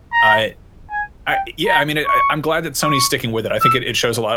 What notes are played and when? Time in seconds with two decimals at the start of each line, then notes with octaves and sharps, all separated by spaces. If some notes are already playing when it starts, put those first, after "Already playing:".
0.13 A#5
0.90 G#5
1.29 G5
1.67 A#5
2.06 C#6
2.83 C#6
3.61 E6